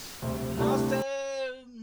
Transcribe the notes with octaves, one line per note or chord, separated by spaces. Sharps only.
D2 C3 G3
C2 C3 A3 D4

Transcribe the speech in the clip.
no sé,